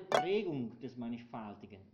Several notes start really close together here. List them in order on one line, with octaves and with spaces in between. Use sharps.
D5 E5 F#5